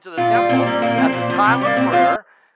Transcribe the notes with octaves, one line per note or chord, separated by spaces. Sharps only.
A#2 F4
G3
A#2 C4
G3 A#3
A#2 A#3
F3 C4
A#2
F3
C3
G3 A#3
A#2 C4
F3 F4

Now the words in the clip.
to the temple at the time of prayer